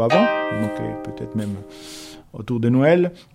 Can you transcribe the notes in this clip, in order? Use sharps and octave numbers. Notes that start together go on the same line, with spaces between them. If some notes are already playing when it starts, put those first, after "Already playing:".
D#4 G4 B4 C5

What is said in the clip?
avant, donc peut-être même autour de Noël.